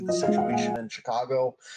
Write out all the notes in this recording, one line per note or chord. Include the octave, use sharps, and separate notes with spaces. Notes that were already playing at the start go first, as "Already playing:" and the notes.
Already playing: F#3
F3 D#5
G#3 F5
F#5
A#2 G#5